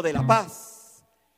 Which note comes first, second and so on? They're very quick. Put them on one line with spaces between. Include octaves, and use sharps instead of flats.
B3 C3 A#3